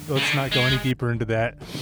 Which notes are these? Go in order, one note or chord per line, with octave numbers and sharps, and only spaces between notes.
C#3
D3
G#3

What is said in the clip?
Let's not go any deeper into that